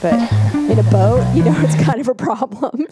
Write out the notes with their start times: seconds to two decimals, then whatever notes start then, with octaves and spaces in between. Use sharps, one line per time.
0.12 A#3
0.31 G#2
0.54 D4
0.72 A2
1.16 B1
1.39 E3
1.58 D#3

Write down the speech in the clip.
But in a boat, you know, it's kind of a problem.